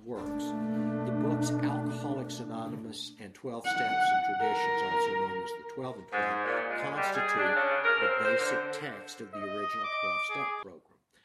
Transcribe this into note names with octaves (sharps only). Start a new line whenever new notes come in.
B2 A3 A#3 D4
F#5
A#4
G#2
A#2
G#3
G3
G#4
D4
C#3
A#4
C4
C5
D3
D#5
D6
G#4